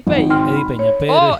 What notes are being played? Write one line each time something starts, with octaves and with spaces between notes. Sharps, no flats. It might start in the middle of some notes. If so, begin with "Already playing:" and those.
G#1
G5 C6 F6
B5
C#5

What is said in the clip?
Peña. Eddie Peña. Pedro. Oh,